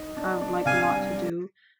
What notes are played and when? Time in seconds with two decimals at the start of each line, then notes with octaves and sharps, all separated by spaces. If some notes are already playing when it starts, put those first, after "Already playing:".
Already playing: D#4
0.17 D4
0.41 D4
0.66 C3 F5 G#5
0.91 G3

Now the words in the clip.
have like a lot to do.